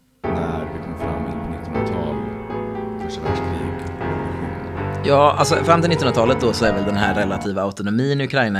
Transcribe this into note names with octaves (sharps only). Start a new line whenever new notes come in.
F1 D#2 C#3 E3 A3 G4 A4
F1 D#2 C#3 E3 A3
A1 A2 F#3 B3 G4 A4
G#4
A1 A2 F#3 B3 G#4
G4
G4
F#1 F2 C3 D#3 G3 G#4
F#1 F2 C3 D#3 G3 G#4
G1 G2 D3 G3
G#4
G1 G2 D3 G3 G4 A4
A#4
B4
G#4 A#4
F1 D#2 D3 A4 B4
D#5 F5
F1 D#2 D3 F#5 G#5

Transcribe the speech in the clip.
när vi kommer fram in på 1900-tal, första världskrig, revolution? Ja, alltså fram till 1900-talet då så är väl den här relativa autonomin i Ukraina